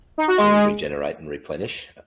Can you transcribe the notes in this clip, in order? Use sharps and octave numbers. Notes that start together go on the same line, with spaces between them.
D#4
F#4
G#3